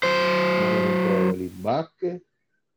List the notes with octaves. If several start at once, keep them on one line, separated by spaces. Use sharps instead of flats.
F#3 C5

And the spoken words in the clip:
vemos el ejemplo de Belín Vázquez,